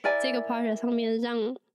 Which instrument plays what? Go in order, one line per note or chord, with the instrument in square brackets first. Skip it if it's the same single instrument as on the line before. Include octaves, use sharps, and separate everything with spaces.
[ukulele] E4 A#4 D5 G#5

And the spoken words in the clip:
这个 project 上面让